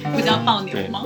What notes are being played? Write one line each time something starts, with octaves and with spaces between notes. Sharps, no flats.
D3
C#4
E3
A#2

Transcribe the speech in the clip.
不叫爆牛对吗，？